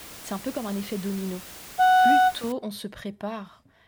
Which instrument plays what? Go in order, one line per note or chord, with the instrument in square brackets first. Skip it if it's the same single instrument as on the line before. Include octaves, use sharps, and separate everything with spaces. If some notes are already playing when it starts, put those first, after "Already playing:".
[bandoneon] F#5